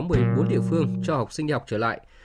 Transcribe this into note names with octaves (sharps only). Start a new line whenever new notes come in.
A#2 F#3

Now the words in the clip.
14 địa phương cho học sinh đi học trở lại,